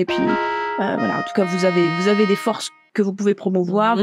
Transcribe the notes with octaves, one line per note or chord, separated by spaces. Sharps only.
F4 D#5 G5 A#5
E4 G#4 A#5 F6
D#5 F5
D#4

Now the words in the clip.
Et puis, voilà, en tout cas, vous avez, vous avez des forces que vous pouvez promouvoir, mhm.